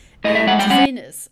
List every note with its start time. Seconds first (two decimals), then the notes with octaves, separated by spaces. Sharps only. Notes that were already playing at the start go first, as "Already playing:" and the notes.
0.24 A2 D#5
0.35 E5
0.47 G#3 F#5
0.59 G5
0.70 C#4 F#5